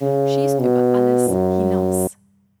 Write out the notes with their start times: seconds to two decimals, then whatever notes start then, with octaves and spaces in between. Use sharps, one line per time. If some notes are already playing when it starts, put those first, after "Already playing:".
Already playing: C#3
0.59 B2
1.28 F#2